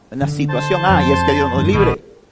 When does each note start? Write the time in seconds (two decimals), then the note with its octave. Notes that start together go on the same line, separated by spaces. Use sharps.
0.22 D3
0.49 C5 A5
0.89 F2
1.57 G2 D#3
1.73 A#1 B2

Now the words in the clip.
Una situación A y es que Dios nos libre.